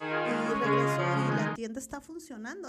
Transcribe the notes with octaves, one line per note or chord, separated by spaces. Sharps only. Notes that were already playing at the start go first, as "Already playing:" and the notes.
Already playing: D#3 G#4
F4
G#3
C#4
C#3 G#3
F4
C#3 F3
G#3
D#3